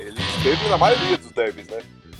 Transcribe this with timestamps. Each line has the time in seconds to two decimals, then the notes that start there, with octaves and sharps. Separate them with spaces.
0.19 F2 B3
0.40 D#2
0.84 C#3 F#4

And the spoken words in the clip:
Ele esteve na maioria dos derbys, né?